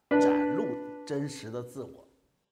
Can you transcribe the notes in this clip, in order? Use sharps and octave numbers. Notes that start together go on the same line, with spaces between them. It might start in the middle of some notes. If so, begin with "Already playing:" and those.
D4 B4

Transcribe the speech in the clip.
展露真实的自我。